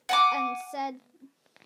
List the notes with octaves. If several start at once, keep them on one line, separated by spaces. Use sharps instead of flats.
F#5 G#5 D6